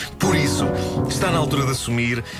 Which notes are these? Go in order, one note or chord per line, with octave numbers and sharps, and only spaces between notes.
G1 F#2 F#3 B3 D4
G1 F#2 F#3 B3 D4
E1 D2 C3
E1 D2 C3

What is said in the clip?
Por isso, está na altura de assumir